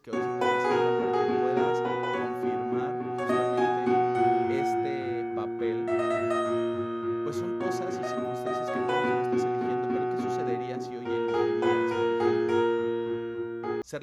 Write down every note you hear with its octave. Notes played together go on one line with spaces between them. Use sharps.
B2 C#5
B2 B4
G#4
B2 A#4
B2
G#4
B2
B2 A#4
B2 B4
B4
B2 C#5
B2
B2
B2
C#5
B2 D#5
B2 G#5
B2 F#5
A#2 F#5
A#2
F#5
A#2
A#2
A#2
A#2
A#2 E5
D#5
E5
A#2
D#5
A#2
A#2
A#2
A#2
B2 C#5
B2
D#5
B2
B2 D#5
C#5
B2
B4
B2
B2
B2
B2
B2
B2
B2
A#2 A#4
A#4
A#2 G#4
A#2 B4
A#2 A#4
A#2 G#4
A#2 A#4
A#2
A#2
A#2
A#2 G#4